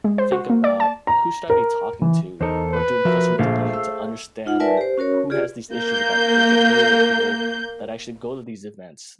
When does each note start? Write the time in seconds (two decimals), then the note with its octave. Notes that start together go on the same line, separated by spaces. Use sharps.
0.04 G#3
0.18 C5
0.32 F#4
0.50 A#3
0.64 D5
0.80 A5
1.07 A#5
1.50 A#4
2.02 E3
2.41 E2 D#4 A4 A#4 C5
2.72 B4
3.05 F3 F#4 A#4 E5
3.39 A#1 A3 G#4 C5 F5
3.73 E6
4.46 D#4 F4 F#5
4.60 A#4 B4 D5 E5 G#5 A5
4.77 G4 C5
4.98 C#4 F#4 A#4 C#5
5.30 F4 G4 G#4 D5
5.75 A#3 G6